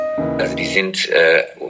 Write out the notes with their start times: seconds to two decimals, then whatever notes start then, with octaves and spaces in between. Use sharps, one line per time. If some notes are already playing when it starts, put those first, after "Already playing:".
Already playing: D#5
0.18 D#2 C#3 E3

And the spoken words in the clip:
Also die sind äh,